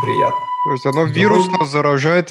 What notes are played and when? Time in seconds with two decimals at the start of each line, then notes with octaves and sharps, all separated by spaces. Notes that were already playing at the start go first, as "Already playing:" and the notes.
Already playing: B5
1.23 A#5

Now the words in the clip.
приятно. То есть оно вирусно заражает